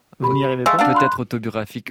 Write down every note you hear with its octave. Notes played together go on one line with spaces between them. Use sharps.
G4 B5
G#3 A3 F5 E6
D4 F#4 F5
B5 C6 F#6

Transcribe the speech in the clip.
Vous n'y arrivez pas? Peut-être autobiographique.